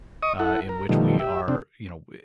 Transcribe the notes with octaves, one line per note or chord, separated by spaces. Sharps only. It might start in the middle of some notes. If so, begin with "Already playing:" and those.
D#5 C#6 D#6
E4 A4 F#5
A#4
B2 D#3 F3 G3 A3
G4 E5
C3 C4 D4